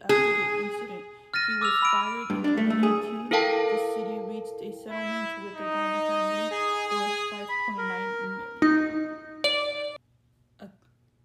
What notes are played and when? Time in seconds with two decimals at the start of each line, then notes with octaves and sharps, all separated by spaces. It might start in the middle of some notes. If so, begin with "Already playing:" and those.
0.09 G#4
1.34 F6 A6 A#6 D#7
1.61 D6 E6 F6 F7
1.82 B5 D7
2.30 G2
2.44 D4
2.57 A3
2.70 A3
2.83 G#4
3.31 E4 A4 A#4 F5 G5 A5
4.91 E4
5.56 D#4
6.51 G#4
6.88 G#4
7.49 B5
7.78 A#4
8.62 D#4
9.44 D5